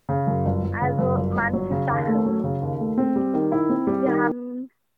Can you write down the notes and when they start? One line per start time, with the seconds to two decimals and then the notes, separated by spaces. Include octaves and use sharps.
0.09 C#3
0.27 F#2
0.46 G1
0.63 G1
0.82 C#3
0.99 F#2
1.17 G1
1.36 G1
1.53 F#3
1.71 C#3
1.90 D#2
2.07 A3
2.26 F#3
2.44 C#3
2.61 D#2
2.80 A3
2.98 C4
3.16 G3
3.34 D#3
3.52 E4
3.69 C4
3.87 G3
4.06 D#3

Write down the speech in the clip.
Also manche Sachen, wir haben,